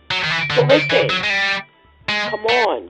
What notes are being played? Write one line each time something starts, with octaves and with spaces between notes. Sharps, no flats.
F#3
D#3
E3
D3
D#3
E3
F#3
G#3
G3
G#3
A3